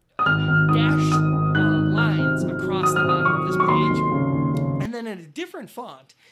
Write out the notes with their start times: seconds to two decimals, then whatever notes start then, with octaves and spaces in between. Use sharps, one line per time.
0.19 D#6
0.26 G#1 F6
0.48 G#1
0.69 G#2 D#6
0.90 G#1
1.12 G#1 D#6
1.33 G#1
1.55 G#2 F#6
1.76 G#1
1.98 D#3 F6
2.19 C3
2.41 F2
2.62 F#3
2.83 F#3 D#6
2.96 F6
3.04 C3 D#6
3.25 F2 C#6
3.47 F#3
3.60 C#6
3.68 D#2 C6
3.90 F1
4.12 C#3
4.33 D#2
4.54 C#3